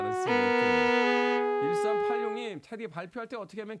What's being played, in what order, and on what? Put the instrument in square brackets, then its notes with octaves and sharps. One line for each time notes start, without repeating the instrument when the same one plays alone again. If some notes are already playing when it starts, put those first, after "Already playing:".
Already playing: [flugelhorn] F#4
[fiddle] B3 [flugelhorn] A#4
[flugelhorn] G#4